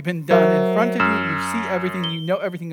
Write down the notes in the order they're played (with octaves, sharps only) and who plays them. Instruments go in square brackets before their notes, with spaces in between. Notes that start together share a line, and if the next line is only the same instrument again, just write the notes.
[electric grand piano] F#3 [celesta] A#4 C5 E5
[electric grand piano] F#2 [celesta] E6 F6 E7
[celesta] G7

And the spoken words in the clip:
been done in front of you. You see everything. You know everything